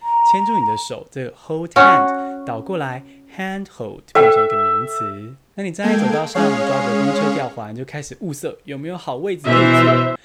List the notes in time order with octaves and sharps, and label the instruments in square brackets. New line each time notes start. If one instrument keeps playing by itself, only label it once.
[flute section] A#5
[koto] C#4 F#4
[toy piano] A4 C5 G5 [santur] E5
[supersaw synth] G#3 A#3 A4 G5 G#6
G#3 C#4 G#4 C#5 F5
[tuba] B2 [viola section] E3 C5 E5